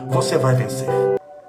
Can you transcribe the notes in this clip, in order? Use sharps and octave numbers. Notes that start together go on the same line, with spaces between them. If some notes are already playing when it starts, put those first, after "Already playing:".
Already playing: C3
G3 C5 E5
G3
C3
C3
G3 G4 B4